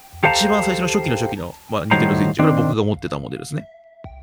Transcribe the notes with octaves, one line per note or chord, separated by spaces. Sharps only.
G4 A4 C5 F5 A5 A#5
A2 D#3 F#3 G3 C5 A#5
D#3 C4 D4